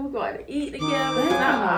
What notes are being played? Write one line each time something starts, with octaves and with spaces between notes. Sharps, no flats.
D#3 D6
F2 F#3 F5 G#5